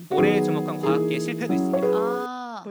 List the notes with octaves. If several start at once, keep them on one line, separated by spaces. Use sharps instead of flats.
F#4
D#3 F#3 B3 G#4
E3 A#3 D#4 G#4
F#3 C#4 E4
C#5
G#4 B4